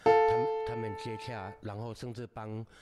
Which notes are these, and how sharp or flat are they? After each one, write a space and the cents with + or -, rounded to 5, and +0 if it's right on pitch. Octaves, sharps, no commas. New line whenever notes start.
A4 +0 F5 +0